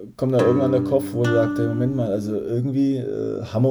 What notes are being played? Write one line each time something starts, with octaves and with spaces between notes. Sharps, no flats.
G2
D4